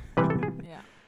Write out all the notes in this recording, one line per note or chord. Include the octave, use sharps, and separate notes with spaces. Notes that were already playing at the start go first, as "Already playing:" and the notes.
C3 E3 G3 B4
A4
G#4